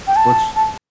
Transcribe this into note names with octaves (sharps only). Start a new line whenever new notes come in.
G5
A5
A5